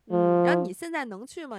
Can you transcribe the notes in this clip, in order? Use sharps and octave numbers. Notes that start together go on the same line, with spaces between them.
F3